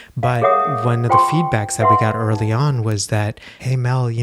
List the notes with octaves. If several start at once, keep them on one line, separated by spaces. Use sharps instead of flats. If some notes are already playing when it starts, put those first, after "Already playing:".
F5
G#4 A#4 C#5 E5 F#5 D#6
F4 C5 G5 G#5 C6 C#6
B4 E5 F#5 C6
D#4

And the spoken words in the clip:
But one of the feedbacks that we got early on was that, hey, Mel, you